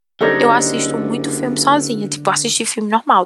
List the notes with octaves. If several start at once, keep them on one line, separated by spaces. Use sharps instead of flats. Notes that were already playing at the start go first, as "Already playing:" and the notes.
F#1 D3 G3 C4 D#4 A4 C#5 D#5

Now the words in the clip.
Eu assisto muito filme sozinha. Tipo, assistir filme normal.